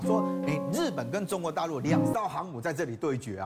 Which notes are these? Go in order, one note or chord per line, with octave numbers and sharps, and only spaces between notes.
F#3 C#4 C5
C#5
A#2 D#3 F3 C4 C#4 D#4